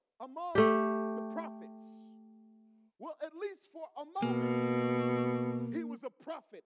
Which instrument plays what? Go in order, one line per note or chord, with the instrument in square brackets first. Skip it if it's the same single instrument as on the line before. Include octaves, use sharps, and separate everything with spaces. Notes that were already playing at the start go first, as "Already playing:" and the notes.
[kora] A3 G4
[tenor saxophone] B2 [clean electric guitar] A#3